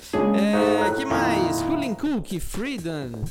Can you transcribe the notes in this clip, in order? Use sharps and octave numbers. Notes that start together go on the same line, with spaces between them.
C#3 G#3 D4 G#4
G#2 D#4 F#4 E5 F5
A2 A#5 F#6
F2 A#2 D#3 E4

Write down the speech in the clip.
É, que mais? Cooling Cook, Freedom.